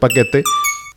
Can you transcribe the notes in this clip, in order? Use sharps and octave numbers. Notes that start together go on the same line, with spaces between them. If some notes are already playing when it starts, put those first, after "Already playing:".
E7
D6
C#7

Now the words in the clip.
paquete,